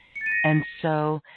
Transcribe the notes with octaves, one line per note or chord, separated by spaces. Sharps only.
C#7
A6
D#7
A#6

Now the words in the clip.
And so,